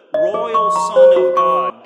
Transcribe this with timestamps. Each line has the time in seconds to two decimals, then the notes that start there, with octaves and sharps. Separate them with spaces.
0.14 D#5
0.34 G#4
0.54 C#6
0.76 A#5
0.96 C5
1.16 F#4
1.37 C#6